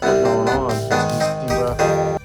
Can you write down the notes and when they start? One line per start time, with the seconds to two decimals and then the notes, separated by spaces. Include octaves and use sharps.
0.02 C2 C3 G3 B3
0.25 C4
0.47 B3 D4
0.69 C4
0.91 G#2 D#3 G#3 B3 D4
1.20 C4 D#4
1.50 D#4 G4
1.79 F2 D#3 G3 G#4 C5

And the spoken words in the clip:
still going on. It's insane, bro.